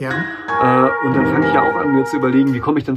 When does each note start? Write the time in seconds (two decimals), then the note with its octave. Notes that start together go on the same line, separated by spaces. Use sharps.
0.10 F#6 G#6 A#6
0.48 A#4 G#5 C#6 G#6
1.12 E2 G#2 C3
1.42 G#5